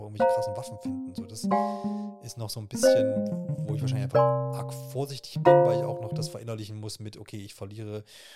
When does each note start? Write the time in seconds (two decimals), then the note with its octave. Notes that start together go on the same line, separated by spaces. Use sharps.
0.19 A#3 C5 F5 A#5
0.85 C4
1.18 A#3
1.44 G3
1.51 G#3 G4 D5 F5 G#5 C6
1.84 G#3
2.74 A#3
2.83 C4 C5 D#5 G5
2.98 C4
3.16 G#3
3.32 F3
3.49 D3
3.58 D#3
3.68 D3
3.81 C3
4.14 C3 A#4 D5 G#5 C6
5.36 D#3
5.45 D3 F4 G#4 C5 F5 A#5
6.12 D#3